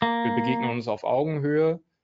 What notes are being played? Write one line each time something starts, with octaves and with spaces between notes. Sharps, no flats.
A#3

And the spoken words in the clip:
wir begegnen uns auf Augenhöhe.